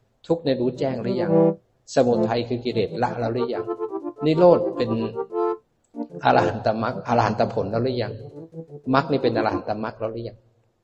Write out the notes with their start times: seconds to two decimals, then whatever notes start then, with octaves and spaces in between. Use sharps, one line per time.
0.65 E3
0.77 E3 G3
0.88 F3 A3
1.01 G3
1.12 F3
1.23 E3 G3
2.10 F3 A3
2.74 F3 A3
2.90 E3 G3
3.07 F3 A3
3.22 A#3 D4
3.38 G4 A#4
3.55 F4 A4
3.67 F4 A4
3.78 F4 A4
3.91 E4 G4
4.03 D4 F4
4.19 F4 A4
4.35 G4 A#4
4.51 F4 A4
4.63 E4 G4
4.75 D4 F4
4.87 E4 G4
4.99 E4 G4
5.15 G4 A#4
5.32 F4 A4
5.96 A#3 D4
6.12 D3 F3
6.28 D3 F3
6.93 E3 G3
7.09 G3 A#3
7.25 F3 A3
7.41 G3 A#3
7.57 D3
7.73 E3
7.91 D3
8.06 D3
8.22 D3
8.32 D3
8.38 E3
8.55 E3
8.70 D3
8.86 D3
9.00 E3
9.11 E3 G3
9.23 C4 E4
9.35 D4 F4
9.51 D4 F4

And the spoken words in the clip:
ทุกในรู้แจ้งหรือยังสมุทัยคือกิเลสละแล้วหรือยังนิโรธเป็นอรหันตมรรคอรหันตผลแล้วหรือยังมรรคนี่เป็นอรหันตมรรคแล้วหรือยัง